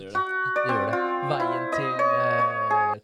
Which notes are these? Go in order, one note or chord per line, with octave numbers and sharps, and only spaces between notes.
F#4
D5
C4
F4
E4
D#5
C#5
C#5
G#4